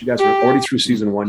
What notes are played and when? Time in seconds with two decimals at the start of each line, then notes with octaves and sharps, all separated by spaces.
0.20 G4